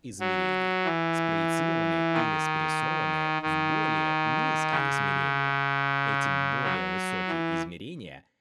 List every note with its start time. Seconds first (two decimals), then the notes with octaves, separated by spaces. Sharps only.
0.20 F#3
0.85 E3
2.13 D#3
3.42 D#3
4.71 C#3
6.63 F#3
7.28 E3